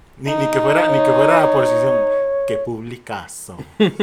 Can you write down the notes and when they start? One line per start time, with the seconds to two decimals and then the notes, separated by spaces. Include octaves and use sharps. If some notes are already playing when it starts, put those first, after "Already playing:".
0.28 D#4
0.88 C#5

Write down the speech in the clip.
Ni, ni que fuera, ni que fuera posición. Qué publicazo.